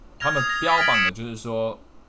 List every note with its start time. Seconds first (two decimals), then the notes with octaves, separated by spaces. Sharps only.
0.20 F6 G#6 A#6 F7
0.36 D#6 F7
0.49 A#6
0.65 D#6 A6 B6
0.78 F6 G#6 A#6 D7 F#7
0.92 D#6 E6 G#6 C7 C#7 E7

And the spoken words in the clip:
他们标榜的就是说